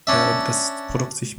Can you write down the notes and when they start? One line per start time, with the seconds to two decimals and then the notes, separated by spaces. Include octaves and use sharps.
0.07 C#4 D4 E5